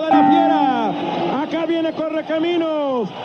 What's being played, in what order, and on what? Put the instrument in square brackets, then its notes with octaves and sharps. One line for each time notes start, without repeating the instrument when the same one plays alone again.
[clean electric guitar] D4 G5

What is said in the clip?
de la Fiera. Acá viene Correcaminos.